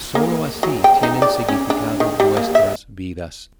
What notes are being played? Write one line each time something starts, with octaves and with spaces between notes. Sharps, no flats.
A#3
F#3
G5
D#4
D5
C#4
D4
D#3
G3
A#3
E5